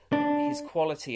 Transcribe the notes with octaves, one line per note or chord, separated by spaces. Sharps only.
D4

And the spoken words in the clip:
his quality.